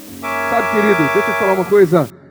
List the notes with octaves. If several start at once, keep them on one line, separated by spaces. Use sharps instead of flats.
A#4 C#5 E5 G#5 D6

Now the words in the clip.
Sabe, querido, deixa eu te falar uma coisa